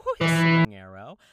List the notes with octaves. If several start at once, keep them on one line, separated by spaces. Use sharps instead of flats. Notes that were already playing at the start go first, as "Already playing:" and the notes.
E3